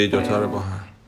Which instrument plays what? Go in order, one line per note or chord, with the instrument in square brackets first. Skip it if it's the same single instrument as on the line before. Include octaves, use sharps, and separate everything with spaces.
[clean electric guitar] B2 [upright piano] B3 D4
[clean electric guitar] C2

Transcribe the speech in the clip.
آره. دوتا رو با هم